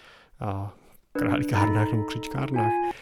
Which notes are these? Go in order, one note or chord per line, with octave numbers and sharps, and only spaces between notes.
D4 B4
D#4 A4 A#5 B5
F4 G#5